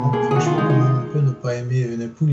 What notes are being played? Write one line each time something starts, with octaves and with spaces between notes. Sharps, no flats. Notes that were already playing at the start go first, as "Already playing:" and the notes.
Already playing: B2
A#3 G#4
G#4
D#3 F#4
F4
G#3 D#4
D#4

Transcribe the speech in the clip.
Franchement, comment on peut ne pas aimer Evenepoel?